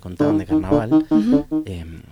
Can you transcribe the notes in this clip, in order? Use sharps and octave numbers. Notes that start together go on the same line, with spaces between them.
D3
D#3
D#3
D3
D#3
D#3
D3
D#3